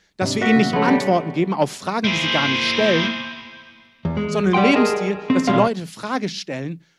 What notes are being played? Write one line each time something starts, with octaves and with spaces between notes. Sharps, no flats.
G#2 C3 D4
A#3 F#4 E5
B1 C#3
F3 G#3 A3 B3 C#4
G3 A#5
A#3 E4 G#4 C5
E2
G#3
G3 G4 F#5 G5 C6
G#4 A#4 D#5 G#5 A5
C4
B1 G3 G#3 C5 F5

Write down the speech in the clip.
dass wir ihnen nicht Antworten geben auf Fragen, die sie gar nicht stellen, sondern ein Lebensstil, dass die Leute Fragen stellen,